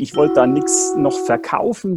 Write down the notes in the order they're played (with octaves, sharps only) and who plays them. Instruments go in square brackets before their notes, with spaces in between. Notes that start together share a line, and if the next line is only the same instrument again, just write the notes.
[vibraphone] E4 [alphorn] F#4